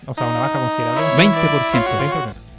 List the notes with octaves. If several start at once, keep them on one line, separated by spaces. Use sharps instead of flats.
D#4
E4 C#5
D5
F4 C#5
F#4
F4
F#4